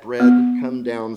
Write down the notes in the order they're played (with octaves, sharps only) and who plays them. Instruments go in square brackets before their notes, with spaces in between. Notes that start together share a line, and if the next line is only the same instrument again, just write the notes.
[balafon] B3